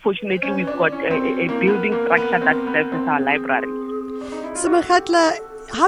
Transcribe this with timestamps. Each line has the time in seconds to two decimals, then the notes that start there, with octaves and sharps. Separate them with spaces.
0.18 B4
0.37 C5
0.43 C#4
0.55 C#4 B4
0.67 D4
0.74 F4
0.92 C#4 E4
1.11 C4 F4
1.30 F#4
1.49 A#3 E4
1.67 B3 A#4
1.92 A#3
2.17 B3
2.41 C4
2.67 B3
2.92 C4
3.16 G#4
4.21 D4
4.32 D#4
4.44 E4
4.55 F4
4.66 F#4 A4
4.91 G4